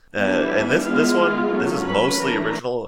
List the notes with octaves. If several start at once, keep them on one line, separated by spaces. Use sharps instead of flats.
E3 G3 B3 D4 E4 E5
G#3 B3 E4 F4 F5
F4 F5
F#3 A3 C#4
B4 B5
E3 A3 D4 A#4 A#5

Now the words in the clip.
Uh, and this this one this is mostly original.